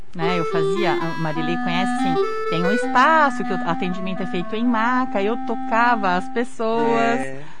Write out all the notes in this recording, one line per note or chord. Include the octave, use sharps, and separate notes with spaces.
G4
A4
G4
F4
E4
B3
B3
C4
G4
A4
A4
B4
C4
B3
B3
B3
C4
B3
A3
B3
A3
C4
D4
C4